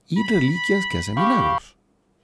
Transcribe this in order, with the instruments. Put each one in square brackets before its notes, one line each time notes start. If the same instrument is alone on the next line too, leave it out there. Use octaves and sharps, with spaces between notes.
[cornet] B5
[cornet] G4 [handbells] F5 B5 C#6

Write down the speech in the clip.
Y reliquias que hacen milagros.